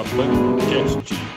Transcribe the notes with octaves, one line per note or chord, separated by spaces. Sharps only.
B2
G#3 B3 D4
C3
D#3 G#3
C#3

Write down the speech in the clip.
FAPANcast,